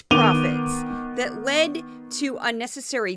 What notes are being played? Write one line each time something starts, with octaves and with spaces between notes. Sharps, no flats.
D#3 B3 D6 D#7 F7 G7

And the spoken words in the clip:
profits that led to unnecessary